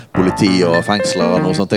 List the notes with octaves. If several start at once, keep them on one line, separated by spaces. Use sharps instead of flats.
G#1
A5
A#2
A#2
A6
C5
A#3
D#3